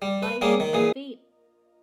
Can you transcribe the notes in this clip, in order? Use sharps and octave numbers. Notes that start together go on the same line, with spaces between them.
G3
B4
G3 A#3 C#4 G#4
D#3
A#2 E3 G#4